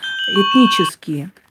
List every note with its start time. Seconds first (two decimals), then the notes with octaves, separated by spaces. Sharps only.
0.03 G6 G7
0.19 G6 F#7
0.35 C#6 F#7
0.51 C#6 E7
0.67 G6 F#7